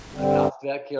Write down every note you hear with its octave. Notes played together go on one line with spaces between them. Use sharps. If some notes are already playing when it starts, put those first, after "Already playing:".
G2 D3 G3 C4